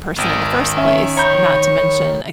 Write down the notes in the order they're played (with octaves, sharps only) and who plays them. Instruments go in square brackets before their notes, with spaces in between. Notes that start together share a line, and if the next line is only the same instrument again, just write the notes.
[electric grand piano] G#1 [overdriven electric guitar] D#3
[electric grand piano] C#4 E5
[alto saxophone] C#5 [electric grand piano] A#5 B5 G6